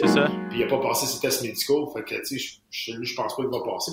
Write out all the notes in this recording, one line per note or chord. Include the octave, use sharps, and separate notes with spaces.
F#3 G#3 A#3 D#4 F4